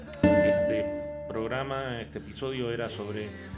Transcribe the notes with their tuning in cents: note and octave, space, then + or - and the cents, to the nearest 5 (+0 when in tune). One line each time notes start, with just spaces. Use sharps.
D4 +10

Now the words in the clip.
este programa, este episodio era sobre